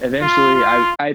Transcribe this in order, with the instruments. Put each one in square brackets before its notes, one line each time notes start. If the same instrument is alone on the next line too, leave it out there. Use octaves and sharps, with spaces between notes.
[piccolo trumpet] F4
F4